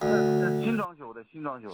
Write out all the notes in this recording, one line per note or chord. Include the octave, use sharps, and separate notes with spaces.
D2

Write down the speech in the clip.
那新装修的，新装修的。